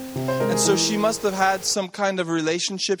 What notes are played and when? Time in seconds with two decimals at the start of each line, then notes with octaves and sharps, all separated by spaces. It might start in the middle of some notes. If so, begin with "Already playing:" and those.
Already playing: C4
0.15 C3
0.28 C5
0.40 G#3 A#4
0.52 G#4
0.65 E3 A#4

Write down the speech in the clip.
And so she must have had some kind of relationship.